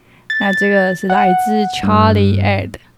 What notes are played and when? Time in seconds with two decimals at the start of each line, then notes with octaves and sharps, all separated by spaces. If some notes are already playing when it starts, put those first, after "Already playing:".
0.30 A6
1.10 F#5
1.83 G2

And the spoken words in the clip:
那这个是来自 Charlie Ed